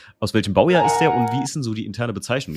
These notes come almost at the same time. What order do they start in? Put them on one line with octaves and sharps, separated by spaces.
A#4 G#5 A#5 F#5